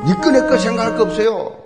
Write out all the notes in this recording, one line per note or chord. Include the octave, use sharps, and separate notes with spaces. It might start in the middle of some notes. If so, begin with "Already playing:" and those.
Already playing: G#3 G#4
D#4
F#3 C#5
F3 D#4